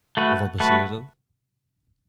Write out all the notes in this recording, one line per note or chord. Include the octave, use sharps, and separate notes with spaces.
A3 F#4 B4
A3 F#4 B4